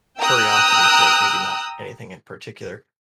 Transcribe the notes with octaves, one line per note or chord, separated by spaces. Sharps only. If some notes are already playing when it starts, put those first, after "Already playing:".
G5 A#5 D#6 E6 F#6